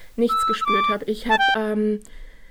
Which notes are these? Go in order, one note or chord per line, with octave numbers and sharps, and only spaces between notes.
E6
E6
D6
A5
G5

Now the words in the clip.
nichts gespürt habe. Ich habe ähm,